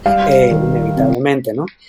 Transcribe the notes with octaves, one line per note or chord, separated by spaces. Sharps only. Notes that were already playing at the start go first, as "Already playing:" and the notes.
G3 F5
D#3
C3